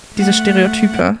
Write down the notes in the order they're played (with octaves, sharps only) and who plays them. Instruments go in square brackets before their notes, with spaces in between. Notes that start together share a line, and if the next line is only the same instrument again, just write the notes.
[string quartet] A3 F#5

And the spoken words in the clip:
diese Stereotype.